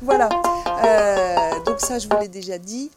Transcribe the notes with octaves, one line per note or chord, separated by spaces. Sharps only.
G#4
F4
F4
F3
A#4
D#5
C#5
A#5
B4
C#5
C#5
G#3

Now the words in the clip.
voilà. Euh, donc ça, je vous l'ai déjà dit.